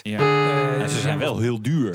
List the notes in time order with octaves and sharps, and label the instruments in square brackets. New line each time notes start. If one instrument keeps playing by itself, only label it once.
[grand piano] D3 [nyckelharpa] G#4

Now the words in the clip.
Ja. Eh, Ja, ze zijn wel heel duur.